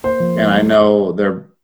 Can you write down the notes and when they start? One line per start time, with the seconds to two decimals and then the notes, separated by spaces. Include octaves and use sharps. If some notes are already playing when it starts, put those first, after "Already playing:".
0.04 A#3 C5
0.20 F3
0.36 A#3
0.52 G3